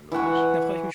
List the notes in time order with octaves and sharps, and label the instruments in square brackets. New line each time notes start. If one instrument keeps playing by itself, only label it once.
[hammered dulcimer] E3 E5 F#5 C#6